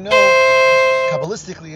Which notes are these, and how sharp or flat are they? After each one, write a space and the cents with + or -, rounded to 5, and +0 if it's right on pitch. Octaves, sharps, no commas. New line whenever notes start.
C5 +0 E5 -5